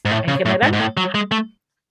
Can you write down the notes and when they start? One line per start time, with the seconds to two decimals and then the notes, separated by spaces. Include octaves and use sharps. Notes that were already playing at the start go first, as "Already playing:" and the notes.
0.05 G#2
0.11 A2
0.28 C#3
0.45 A2
0.63 G#2
0.73 G#2
0.80 A2
0.97 F#3
1.15 G#3
1.32 A3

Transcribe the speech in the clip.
en general.